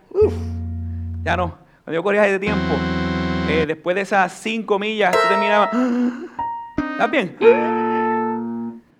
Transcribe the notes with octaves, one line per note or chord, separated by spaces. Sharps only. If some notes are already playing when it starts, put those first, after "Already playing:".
F2 A#3
E2 F#3 C4
A4 A#4 C5 E5 A#5
A#5
C4 D4 D#4
A#2 A4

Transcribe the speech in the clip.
uff, ya no, cuando yo corría hace tiempo, eh, después de esas cinco millas, tú te mirabas. ¿estás bien?